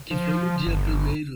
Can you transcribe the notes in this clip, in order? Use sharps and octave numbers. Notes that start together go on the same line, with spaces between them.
F3
G1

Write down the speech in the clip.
que foi no dia primeiro.